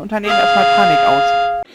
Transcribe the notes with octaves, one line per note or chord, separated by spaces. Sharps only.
G#4 F5